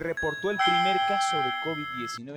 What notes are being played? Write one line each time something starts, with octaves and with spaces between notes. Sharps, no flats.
G#6
G5 E6 C7 G7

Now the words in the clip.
reportó el primer caso de COVID-19